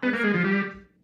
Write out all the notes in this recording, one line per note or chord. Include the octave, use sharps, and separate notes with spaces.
B3
A#3
G#3
F3
G3